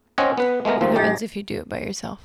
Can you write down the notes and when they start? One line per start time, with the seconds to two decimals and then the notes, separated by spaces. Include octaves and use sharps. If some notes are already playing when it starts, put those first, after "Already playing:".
0.18 C4 C#4 D#5 F#5 G#5
0.37 B3 B4
0.65 G#3 A3 B3 A#4
0.81 D#2 F3 A#3 C4
0.96 A1 D#4 G4 G5